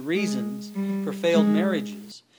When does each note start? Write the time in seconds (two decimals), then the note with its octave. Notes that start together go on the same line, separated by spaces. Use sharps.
0.15 G#3
0.75 G3
1.34 G#3